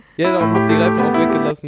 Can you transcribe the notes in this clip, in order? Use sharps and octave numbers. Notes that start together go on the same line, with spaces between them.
E4
A2
G4
A3
G4
B3
E4
G4